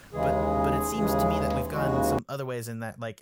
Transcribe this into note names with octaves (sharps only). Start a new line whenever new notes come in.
D#2 C#3 E3 G#3 G#4
D#2 C#3 E3 G#3
D#2 C#3 E3 G#3 F#4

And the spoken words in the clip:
but but it seems to me that we've gone some other ways in that like